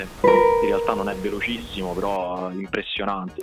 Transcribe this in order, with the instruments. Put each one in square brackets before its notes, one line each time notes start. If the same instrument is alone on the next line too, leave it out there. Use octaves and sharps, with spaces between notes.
[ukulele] A#4 B4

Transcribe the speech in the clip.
in realtà non è velocissimo, però impressionante.